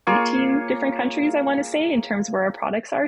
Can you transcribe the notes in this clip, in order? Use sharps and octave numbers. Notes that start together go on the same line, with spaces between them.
A#3 F4 G#4 C#5